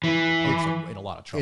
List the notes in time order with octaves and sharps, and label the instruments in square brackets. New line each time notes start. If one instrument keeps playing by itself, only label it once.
[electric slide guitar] E3